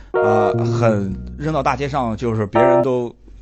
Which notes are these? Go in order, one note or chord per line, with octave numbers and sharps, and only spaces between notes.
F#4 A#4 D#5 F5
A#2
B1
F4 D5 E5 G5 A#5 E6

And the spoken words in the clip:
啊、很扔到大街上就是别人都